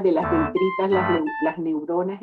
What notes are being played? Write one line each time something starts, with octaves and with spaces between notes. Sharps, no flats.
E2 D3 A3 A5
C6
G2 F3 A3 B5
A5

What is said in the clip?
de las dendritas, las, neuronas,